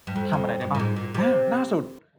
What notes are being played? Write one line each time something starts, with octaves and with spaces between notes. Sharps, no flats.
G2
F2
F2
G2
A#2
G#2
A#2
C3